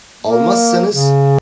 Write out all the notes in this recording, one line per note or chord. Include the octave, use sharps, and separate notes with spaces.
A#3
C#3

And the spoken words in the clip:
Almazsanız